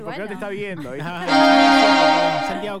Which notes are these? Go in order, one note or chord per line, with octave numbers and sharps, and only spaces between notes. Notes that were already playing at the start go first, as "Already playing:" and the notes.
C#4 D#4 F5 G5